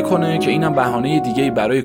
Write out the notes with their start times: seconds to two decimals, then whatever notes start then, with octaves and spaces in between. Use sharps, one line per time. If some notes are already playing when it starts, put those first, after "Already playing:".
Already playing: G#2 D#3 C#4 D#4 C#5 D#5
0.11 G#3 F#4 F#5
0.36 G#2 F#4 F#5
0.61 C2 F4 F5
0.86 C2 F#4 F#5
1.11 F3 F#4 F#5
1.36 C2 F4 F5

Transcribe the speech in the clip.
کنه که اینم بهانه دیگه برای